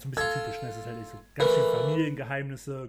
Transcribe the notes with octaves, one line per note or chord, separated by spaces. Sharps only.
F4 A4 G#6
E3 A3 A#3 B4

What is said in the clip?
so ein bisschen typisch, ne? Es ist halt echt so ganz viele Familiengeheimnisse,